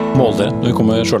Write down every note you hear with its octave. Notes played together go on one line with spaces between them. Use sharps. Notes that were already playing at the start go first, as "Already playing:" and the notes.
Already playing: E2 E3 A3
B2
A2
B2
A2
F#2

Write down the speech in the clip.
måle dere når vi kommer så